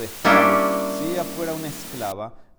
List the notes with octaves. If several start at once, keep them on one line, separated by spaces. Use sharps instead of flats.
G3 A#3 C#4 D4 E4 G4